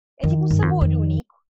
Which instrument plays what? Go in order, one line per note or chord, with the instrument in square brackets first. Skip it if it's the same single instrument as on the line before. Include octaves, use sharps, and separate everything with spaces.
[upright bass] F2 [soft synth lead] D#3
[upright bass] G2
F2
F2